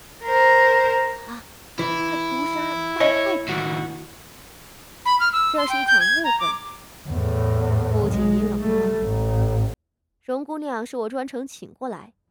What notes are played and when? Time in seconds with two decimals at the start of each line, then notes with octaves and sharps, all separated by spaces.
0.24 A#4 C5
1.79 E3 E4
3.00 C#5 D#5 E5 G#5
3.49 D#2 A2 F#4
5.06 B5
5.20 F6
5.33 E6
5.58 C6
5.69 G5
5.87 G6
6.00 G#6
6.24 A#5
6.40 D6
7.08 E2 A2
8.08 B1 G#3
8.60 G3 A3
8.99 A1